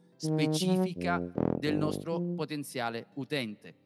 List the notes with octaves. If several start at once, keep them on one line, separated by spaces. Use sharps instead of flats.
D#3
F#3
F2
E1
G1
F3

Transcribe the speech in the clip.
specifica del nostro potenziale utente.